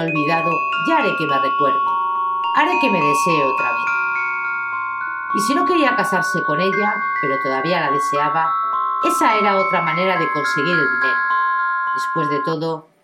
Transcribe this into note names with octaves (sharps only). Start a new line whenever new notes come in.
D#7
C#6
D#7
C#6
E7
F6 F7
F6 E7
C#6 F#7
C#6
A#5
C#6
A#5 F7
A#5 D#7
C#6 E7
C6 E7
F6 D#7
F6 D7
F6 C#7
F6
C6
F#6
C#6
C#6
F#6
F#6
C#6
G6 C7
C#6
B6
C#6
G6
C#6
E6
E6
C6
E6
E6 C#7
C6 C#7
E6 C7
C6 G#6
F6 G#6
F6 G#6
C6 G#6
C6
F6
C6
C6